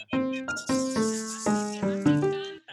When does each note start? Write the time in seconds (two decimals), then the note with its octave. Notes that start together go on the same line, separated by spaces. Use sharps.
0.13 C4
0.48 F6
0.69 C4
0.96 A3
1.46 G#3
1.82 G3
2.06 D3
2.22 G4